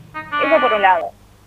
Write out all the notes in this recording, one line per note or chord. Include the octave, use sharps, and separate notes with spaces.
D#4
D4
C#4
D4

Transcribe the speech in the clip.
eso por un lado.